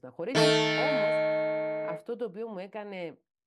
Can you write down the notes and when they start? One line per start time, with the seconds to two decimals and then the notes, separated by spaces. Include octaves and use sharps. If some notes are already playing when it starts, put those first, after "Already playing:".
0.35 D#3 A3